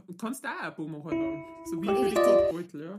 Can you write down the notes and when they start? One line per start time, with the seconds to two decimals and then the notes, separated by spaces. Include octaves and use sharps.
1.12 E4
1.88 G4
2.16 F4 D5 D#5